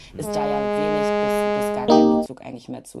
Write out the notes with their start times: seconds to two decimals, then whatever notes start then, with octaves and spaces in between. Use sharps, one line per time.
0.25 G#3
1.88 A#3 D#4 G4